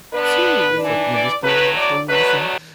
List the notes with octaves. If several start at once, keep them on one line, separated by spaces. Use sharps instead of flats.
D3 B3 D4 B4
E3 D4
D5
A2 F#3 A3 B4
D5
B2 F#3 A3 D4 B4